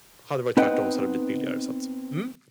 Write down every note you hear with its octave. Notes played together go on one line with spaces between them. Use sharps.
B3 C4 D#4 B4 F#5 G5